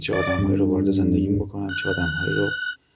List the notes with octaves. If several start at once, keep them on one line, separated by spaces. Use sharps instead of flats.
D5
G2
F#6